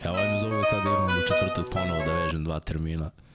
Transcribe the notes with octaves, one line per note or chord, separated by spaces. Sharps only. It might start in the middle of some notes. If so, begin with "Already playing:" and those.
Already playing: A#3
E5
B2 D#5
D#4
C#5
D#4 D#5
B2 C#5
B2 B4
B2 D#5
B2
B2 E5
B2 C#5